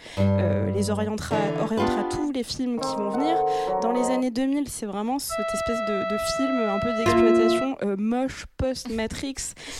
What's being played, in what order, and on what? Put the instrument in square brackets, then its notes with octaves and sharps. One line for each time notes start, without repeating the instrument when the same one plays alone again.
[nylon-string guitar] G2 G3
D3 E3
B3 D4 F4 G4 B4
[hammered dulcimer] D#3 C4
A4 F#5
F#3
C5 D#5
[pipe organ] E5
[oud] A#3 F4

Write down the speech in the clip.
les orientera, orientera tous les films qui vont venir. Dans les années 2000, c'est vraiment cette espèce de, film un peu d'exploitation moche post-Matrix